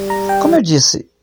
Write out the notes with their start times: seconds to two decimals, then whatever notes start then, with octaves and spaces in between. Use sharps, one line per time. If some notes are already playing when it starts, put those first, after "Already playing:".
Already playing: G3
0.10 A#5
0.29 G5